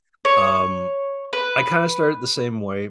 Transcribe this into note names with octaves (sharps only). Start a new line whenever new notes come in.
C#5
B4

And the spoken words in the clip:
Um, I kind of started the same way.